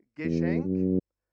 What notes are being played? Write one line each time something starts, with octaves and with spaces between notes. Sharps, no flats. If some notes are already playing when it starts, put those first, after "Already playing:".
E2
F#2